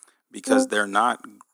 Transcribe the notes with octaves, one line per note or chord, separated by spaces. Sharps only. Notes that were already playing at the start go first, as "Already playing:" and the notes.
C4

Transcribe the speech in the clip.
because they're not.